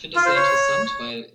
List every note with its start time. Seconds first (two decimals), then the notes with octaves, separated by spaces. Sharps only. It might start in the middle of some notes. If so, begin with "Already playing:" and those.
0.16 F4
0.26 C5
0.36 C#5